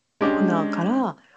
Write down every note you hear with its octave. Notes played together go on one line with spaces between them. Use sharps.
G#3 C#4 D4 G4